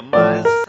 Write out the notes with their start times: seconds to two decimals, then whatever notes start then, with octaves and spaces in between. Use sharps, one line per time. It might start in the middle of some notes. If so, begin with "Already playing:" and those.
0.13 A1 A2 F3 A3 D5
0.45 A#4